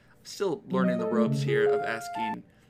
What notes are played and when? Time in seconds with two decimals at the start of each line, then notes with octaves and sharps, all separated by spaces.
0.71 F#3
0.84 D#5
0.99 A4
1.12 A3
1.26 C#3
1.48 G#4
1.66 F5
2.15 A5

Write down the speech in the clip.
still learning the ropes here of asking